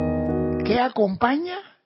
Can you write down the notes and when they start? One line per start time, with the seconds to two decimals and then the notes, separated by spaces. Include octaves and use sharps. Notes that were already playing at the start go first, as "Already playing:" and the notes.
Already playing: E2 D#3 D#5
0.28 D#3 F#4